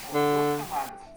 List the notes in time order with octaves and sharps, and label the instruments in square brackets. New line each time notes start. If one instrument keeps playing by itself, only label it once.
[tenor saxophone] D3